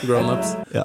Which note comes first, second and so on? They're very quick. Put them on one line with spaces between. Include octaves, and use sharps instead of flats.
F#3 A3 E4 G#3